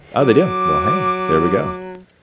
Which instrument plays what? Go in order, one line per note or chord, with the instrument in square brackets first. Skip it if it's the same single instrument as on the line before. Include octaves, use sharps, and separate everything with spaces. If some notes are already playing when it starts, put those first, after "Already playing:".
[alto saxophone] F#3 [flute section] D6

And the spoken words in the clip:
Oh, they do. Well, hey, there we go.